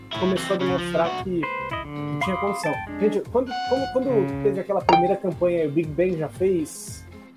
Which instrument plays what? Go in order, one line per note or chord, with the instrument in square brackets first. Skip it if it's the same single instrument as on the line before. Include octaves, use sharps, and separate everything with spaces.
[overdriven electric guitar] A2 E4
E3 C4
C#3
F3
C2 F#4
[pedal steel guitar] B4 C5
E4 D#5
D3
F5 B5 C6 D6 D#6
G5 A5
G#3 D4
[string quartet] F#5
C#3
[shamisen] G5 A#5